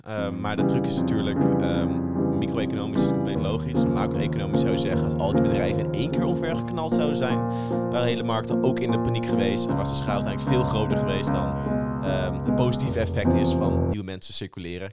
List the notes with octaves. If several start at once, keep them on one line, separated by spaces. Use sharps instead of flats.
F2
C#3 E3 G3
F2
C#3 E3 G3
F2
C#3 E3 G3
F2
C#3 E3 G3
D#2
C#3 F3 A#3
D#2
C#3 F3 A#3
D#2
C#3 F3 A#3
D#2
C#3 F3 A#3
A#2
F3 A#3
A#2
F3 A#3
A#2
F3 A#3
A#2
F3 A#3
C#2
B2 G#3
C#2
B2 G#3
C#2
B2 G#3
C#2
B2 G#3
F1
E2 C3 F3
F1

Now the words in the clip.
Ehm, maar de truc is natuurlijk... ehm, Micro-economisch is het compleet logisch. Macro-economisch zou je zeggen... als al die bedrijven in één keer omvergeknald zouden zijn... waren hele markten ook in de paniek geweest... en was de schade uiteindelijk veel groter geweest dan... Ja. Ehm, het positieve effect is van nieuwe mensen circuleren.